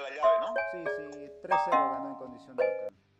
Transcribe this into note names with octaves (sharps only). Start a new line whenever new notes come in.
A4 E5 C6
C#5 G#5
G#4 D5
D5 G5 A#5 D6 D#6
C#4 D#5 F5 F#5 C6 E6
B4 C5 D#5 G#5